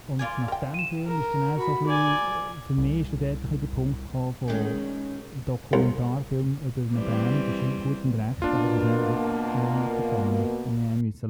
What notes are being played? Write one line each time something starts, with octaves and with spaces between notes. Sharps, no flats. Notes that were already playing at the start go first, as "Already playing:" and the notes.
F4 D5 G#5
A#4 G5
D#7 E7
A#4
F#4 B5
D5 G#5
C2
D#3 G#3 C#4
C2
E3 G3 C4
B2 A#3 D4 F4